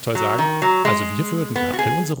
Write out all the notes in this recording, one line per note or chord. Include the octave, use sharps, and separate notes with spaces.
F#3
D#3
F#3
G#3
B3
F#4
G#4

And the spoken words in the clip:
toll sagen, also wir würden ja all unsere